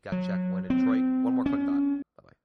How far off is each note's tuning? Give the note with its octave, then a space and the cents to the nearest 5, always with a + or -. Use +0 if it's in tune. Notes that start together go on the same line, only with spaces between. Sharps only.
F#3 -25
C4 -20
C#4 +30